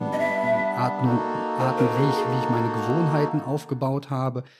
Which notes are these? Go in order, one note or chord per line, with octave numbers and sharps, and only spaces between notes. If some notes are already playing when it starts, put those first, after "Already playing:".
Already playing: G3 B3 D4
D#5
E5
A#3 D#4 F#4 A4
C5
A#4
G#4
G#4